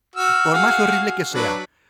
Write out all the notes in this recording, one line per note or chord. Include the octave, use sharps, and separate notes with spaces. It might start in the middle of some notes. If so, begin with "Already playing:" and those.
F#4 E6 F6
F#4 G#4 F5
F#3 D4 B4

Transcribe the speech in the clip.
por más horrible que sea.